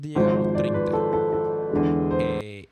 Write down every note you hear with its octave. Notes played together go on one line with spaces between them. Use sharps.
G#1 G#2 F3 G#3 C5
D5
B4
A4
A4
A4
E2 D3 G#3
C5